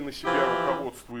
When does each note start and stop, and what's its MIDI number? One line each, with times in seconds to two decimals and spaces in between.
0.24 0.78 52
0.24 0.78 53
0.24 0.78 64
0.24 0.78 67